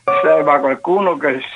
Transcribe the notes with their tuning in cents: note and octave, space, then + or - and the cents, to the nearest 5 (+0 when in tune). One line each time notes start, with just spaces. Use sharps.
C#5 +0 F#5 +0 D6 +0